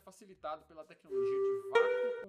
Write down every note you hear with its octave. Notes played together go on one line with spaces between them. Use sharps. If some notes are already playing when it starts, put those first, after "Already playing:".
G4
A#4 B4